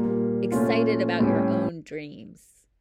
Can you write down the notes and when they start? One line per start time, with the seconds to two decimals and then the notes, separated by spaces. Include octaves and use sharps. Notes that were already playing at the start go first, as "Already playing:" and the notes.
Already playing: A#2 G3 A#3
0.52 A#2 A3 C#4 F4
1.20 A2 G3 C#4 G4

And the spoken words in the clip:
excited about your own dreams.